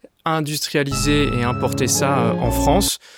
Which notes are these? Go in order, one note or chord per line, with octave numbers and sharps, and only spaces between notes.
D#1 G#2 E6
E2 C#3
F3 D4 G#4 A4 G#5
F1 A#1 F#2 C#4 A5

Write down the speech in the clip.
industrialiser et importer ça euh, en France?